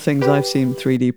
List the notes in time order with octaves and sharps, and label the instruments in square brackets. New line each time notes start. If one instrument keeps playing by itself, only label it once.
[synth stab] G4 B4